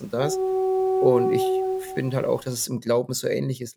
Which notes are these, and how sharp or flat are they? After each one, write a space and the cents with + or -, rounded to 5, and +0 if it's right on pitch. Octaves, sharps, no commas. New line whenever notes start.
F#4 +35